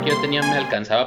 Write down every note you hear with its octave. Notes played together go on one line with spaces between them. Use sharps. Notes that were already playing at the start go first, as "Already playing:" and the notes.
Already playing: C3 G3 A#3
C6
G#5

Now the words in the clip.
que yo tenía me alcanzaba